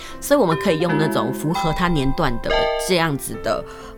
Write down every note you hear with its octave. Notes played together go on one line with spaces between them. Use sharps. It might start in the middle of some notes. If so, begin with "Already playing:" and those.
G4
G#3 E4 F#4
G5 B5
A#4 D#5 E5 G5 A5